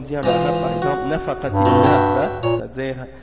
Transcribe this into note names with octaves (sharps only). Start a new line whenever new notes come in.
G#2 E3 F3
F#4
G2
F2 B2 A3
F#4 E5 G5
A#2 C#5